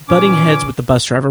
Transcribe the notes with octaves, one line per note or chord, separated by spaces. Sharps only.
A#2 E3 C#4 D6